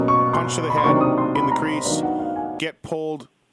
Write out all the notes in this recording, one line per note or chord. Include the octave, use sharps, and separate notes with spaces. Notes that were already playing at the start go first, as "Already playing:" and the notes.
Already playing: B2 F#3 A#3 C#4
C#6
C6
B5
C6
C3 D#3 F#3 A#3 D4 C#6
D#6
C6
B5
A#5
D#3 F#3 B3 D4 F5
F#5
F5
G#5